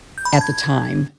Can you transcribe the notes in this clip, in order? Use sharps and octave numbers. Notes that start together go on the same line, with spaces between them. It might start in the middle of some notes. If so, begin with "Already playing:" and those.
G6
B5
A5
G#6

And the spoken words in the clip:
at the time.